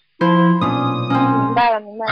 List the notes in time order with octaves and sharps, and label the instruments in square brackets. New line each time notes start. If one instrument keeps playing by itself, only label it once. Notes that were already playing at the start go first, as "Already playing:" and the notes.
[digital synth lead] F3 [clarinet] E4 [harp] C5
[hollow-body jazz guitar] B1 A#2 D4 [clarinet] C#4 [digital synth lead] D#6
[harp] A#3 C4 [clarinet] C#4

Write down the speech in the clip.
哦，明白了，明白了。